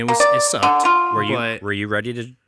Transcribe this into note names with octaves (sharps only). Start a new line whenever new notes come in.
A#3
D5
D3
F4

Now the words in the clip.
it was it sucked. were you were you ready to